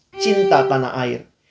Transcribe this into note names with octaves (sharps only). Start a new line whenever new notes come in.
G4